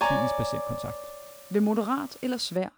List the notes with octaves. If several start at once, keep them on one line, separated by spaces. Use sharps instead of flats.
C#5 D5 G#5 A#5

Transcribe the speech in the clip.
klinisk patientkontakt. Ved moderat eller svær